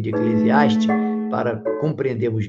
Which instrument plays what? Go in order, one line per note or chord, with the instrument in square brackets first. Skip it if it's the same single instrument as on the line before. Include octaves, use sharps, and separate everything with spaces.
[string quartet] A3 [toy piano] D#4 G#4 B4
[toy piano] G#4 D#5 F#5 C#6
D#4 F#4 A4 C#5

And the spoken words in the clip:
de Eclesiastes, para compreendermos